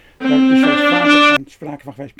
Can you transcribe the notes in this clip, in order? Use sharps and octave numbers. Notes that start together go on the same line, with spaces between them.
C4
D4
D4